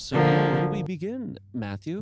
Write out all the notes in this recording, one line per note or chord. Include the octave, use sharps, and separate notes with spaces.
D3 F3 A#3